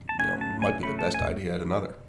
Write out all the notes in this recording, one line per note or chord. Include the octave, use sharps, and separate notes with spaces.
A5
F#3 A3 C#4 G#5
A5
G#5
F#3 A3 C#4 B5
A5
G#5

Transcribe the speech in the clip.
you know, might be the best idea at another.